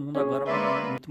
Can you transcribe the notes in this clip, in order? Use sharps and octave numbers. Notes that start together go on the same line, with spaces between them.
C#4 G#4
G#3 A#3 B3 B4 D5 E5 C6